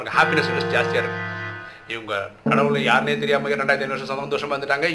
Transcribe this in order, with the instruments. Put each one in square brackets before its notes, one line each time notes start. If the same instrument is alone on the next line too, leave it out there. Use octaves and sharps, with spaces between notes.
[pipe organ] G#2 F4 E5 [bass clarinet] D#3 [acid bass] F3 [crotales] D#6 F#6 G6
[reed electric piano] D3 A3 A#3 C#4